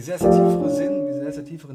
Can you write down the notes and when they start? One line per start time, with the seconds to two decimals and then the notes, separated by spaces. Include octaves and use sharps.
0.21 F3 A3 F4 G4 A4 D5
0.60 C#4 D4